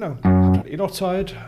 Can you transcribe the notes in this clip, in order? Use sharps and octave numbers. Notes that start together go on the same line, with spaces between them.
F#2